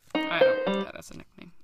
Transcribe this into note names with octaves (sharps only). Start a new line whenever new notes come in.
D#4
C5
G3